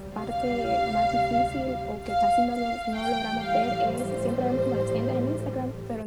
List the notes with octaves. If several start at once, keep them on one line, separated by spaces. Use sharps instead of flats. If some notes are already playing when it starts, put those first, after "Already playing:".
Already playing: D2 C3 G3
F5
F5
F5
A2 E3 G3 G5
F5
C5